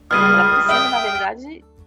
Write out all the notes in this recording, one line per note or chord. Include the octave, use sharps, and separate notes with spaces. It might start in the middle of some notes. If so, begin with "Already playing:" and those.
C#2 G3 G#3 D#6 F6 D#7
E5 G5